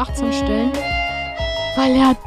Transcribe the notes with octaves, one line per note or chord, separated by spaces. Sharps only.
C#4
F5
E5